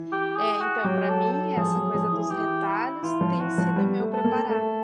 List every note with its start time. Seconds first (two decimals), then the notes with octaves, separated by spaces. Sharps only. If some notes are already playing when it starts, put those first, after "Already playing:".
Already playing: E3
0.12 G4
0.36 G#4
0.61 F#4
0.84 F#3 G4
1.09 A4
1.33 A4
1.57 F3 G#4
1.75 F#3
1.95 F3
2.12 E3
2.30 E3 G4
2.67 E4
3.03 E3 F4
3.21 F3
3.40 E3 F#4
3.58 F3
3.76 G3
4.00 A3
4.12 A3 A4
4.24 A#3
4.48 A3 A4